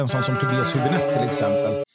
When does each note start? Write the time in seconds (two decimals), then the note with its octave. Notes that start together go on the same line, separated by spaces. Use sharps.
0.09 G3
0.22 G3
0.35 G3
0.49 G3
0.62 E3
0.75 D3
0.88 C#3
1.08 D3
1.28 C#3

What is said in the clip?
En sån som Tobias Hübinette till exempel,